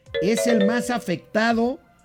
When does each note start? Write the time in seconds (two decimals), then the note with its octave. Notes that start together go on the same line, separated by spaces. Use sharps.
0.14 A#4 C#5
0.37 C#5 E5
0.49 B4 D5
0.61 B4 D5